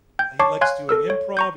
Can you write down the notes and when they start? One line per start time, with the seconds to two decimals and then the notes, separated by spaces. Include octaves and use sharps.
0.19 G5 G6
0.39 C#5 A5 C#6 D6 C7
0.61 C#5 F5 G#5 C6 F#6 G#6
0.89 A4 A#4 E6
1.10 C#5
1.37 A#5 C#6 G6